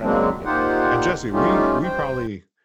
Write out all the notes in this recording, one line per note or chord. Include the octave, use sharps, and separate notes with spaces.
C#3 F#3 G#3 A#3 C4 D4
A#2 D#4 F4 G4 C5 F#5
G3 A3 C#4 D#4 F4 G4
C5 G5